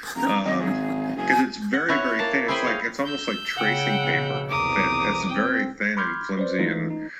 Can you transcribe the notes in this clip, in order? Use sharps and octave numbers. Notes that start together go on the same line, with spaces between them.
F1 A#5
G#1 D#5
G#4
F#1 G#5
F#5
C#4 E4 C#5 F#5
A#3 A5
E4 G#4 C5 G5 G#5 B5
C#5 F5
E6 G6
C#3 F#5 G5
A#1 B2
B1 E2 C3 A#4 D6 D#6
C4 G5
B5 C6 D6 F6 G6 G#6
B4 C5 D5
E3 G#3 A3 C#4 D#4 F4
D#4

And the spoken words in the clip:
because um, it's very very thin. It's like it's almost like tracing paper thin. It's very thin and flimsy and.